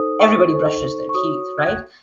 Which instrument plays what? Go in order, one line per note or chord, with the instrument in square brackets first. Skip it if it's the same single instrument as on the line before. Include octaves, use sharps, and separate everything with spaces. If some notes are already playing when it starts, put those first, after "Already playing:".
Already playing: [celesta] D#4 A4 C5 D#6
C#6
D#4 A4 C5
C#6
F#4 C#5 D#6
G#6
F#6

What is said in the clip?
everybody brushes their teeth, right?